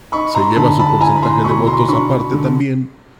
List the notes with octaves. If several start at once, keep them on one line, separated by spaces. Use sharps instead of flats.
D#4 B5 C#6
A#5 C6
D3 A5 B5
A5 B5
E4 G#5 A#5
B5
A#5 C6
B2 B5 C#6
A#5 C6
D4 B5 C#6
D3